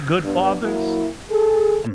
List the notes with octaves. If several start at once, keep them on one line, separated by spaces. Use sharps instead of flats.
G2 B3 D4
F#3 A#3 E4
G#4 A4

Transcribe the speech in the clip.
good fathers. Um,